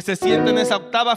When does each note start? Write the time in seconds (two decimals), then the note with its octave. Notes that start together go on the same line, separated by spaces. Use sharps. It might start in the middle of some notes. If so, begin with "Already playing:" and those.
0.22 F#4
0.30 D#3
0.37 B3